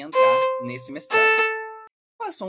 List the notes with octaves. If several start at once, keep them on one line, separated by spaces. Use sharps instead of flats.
C5
A4